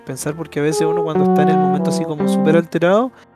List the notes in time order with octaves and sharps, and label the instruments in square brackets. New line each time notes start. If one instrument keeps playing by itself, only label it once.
[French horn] G#4
[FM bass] F#3 [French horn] F#4
[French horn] E3
[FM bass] G3 [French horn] C4